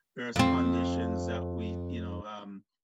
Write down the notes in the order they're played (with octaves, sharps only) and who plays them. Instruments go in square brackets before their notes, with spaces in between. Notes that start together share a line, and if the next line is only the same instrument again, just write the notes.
[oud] F2 C4